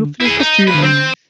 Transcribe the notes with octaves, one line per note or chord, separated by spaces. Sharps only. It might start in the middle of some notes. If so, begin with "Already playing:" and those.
E4 G#4
D#4
G2 B4
C4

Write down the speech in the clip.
nur für das Kostüm. Und Mhm.